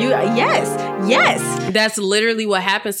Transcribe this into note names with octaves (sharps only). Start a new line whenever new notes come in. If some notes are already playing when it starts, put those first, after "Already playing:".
Already playing: D3 G3 A#3 G#4 C5
G4
F4 G#4
G#4
D3 G3 A#3 G4
F4
G4
C3 D#3 A#3 G4
F4
G4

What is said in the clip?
You, uh, yes. Yes. That's literally what happens.